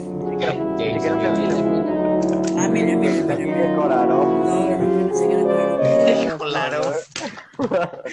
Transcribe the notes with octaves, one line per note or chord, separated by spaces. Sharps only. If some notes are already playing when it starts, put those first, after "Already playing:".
Already playing: F2 D3 F#3
F#4 G#4
E2 C#3 E3 G3 E4 F#4
E4 F#4
E2 C#3 F3 G#3
E4 F#4
D2 D3 F#3 D#4
E4
F#2 D3 F#3 A#3 D4
F#2 D#3 F#3
D#4 F4
C#3 F3 A#3 E4 F#4
F2 C#3 F#3
F4 G4
C#3 F3 G#3 F#4 G#4
C5 D5
B2 G3 A#3 C#4 C#5 D#5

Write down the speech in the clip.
Ni siquiera, ni siquiera se, Milner. Ah, mire, mire, mire. Kolarov. No, no, pensé que era Colaro. Claro.